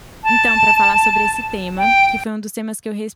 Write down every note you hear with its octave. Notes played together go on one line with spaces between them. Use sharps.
A5
G5